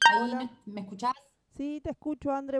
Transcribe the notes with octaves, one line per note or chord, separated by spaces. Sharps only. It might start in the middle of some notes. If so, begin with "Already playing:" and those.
A#5 G6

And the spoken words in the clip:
¿Ahí Me, me, escuchás? Sí, te escucho, André.